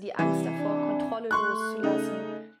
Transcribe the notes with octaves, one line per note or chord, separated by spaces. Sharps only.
C3 E3 G3
D4
A3 C6 C#6 F#6
C#3 D#4